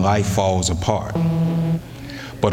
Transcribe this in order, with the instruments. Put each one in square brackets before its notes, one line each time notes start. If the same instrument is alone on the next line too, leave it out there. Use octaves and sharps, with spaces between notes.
[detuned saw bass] E3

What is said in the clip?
life falls apart, but